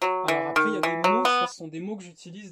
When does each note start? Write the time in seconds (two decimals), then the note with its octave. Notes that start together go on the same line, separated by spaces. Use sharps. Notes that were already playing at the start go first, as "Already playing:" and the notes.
0.02 F#3
0.28 E3
0.56 D#3
0.83 E3
1.04 F#3
1.25 B3